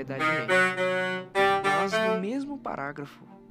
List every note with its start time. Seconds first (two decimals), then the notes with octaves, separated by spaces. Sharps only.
0.20 D#3
0.49 F#3
0.77 F#3
1.35 G3
1.64 G3
1.92 A3